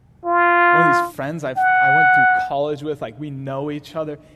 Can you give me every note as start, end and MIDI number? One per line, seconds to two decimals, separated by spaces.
0.26 1.06 65
1.57 2.50 78